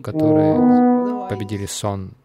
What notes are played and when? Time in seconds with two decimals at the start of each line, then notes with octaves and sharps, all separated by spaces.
0.13 D#3
0.53 B3